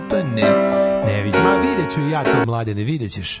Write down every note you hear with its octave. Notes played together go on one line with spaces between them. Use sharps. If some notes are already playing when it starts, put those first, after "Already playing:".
Already playing: G3 C4
C#5
G3 C4 E4 D5
D5
C#5
A3 C#4 F#4 A#4
A3 C#4 F#4 A#4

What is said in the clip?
To je ne, neviđeno. Ma vidjet ću i ja to, mladene, vidjet ćeš.